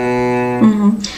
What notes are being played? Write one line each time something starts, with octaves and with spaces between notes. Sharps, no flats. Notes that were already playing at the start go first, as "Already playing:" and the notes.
Already playing: B2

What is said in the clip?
Uhum.